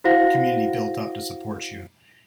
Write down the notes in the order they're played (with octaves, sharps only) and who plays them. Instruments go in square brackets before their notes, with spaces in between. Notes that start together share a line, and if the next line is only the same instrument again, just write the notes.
[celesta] E4 F#4 C5 F5 F#5 A#6